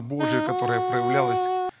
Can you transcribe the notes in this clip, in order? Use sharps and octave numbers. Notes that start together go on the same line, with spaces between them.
D#4
F#4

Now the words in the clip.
Божию, которая проявлялась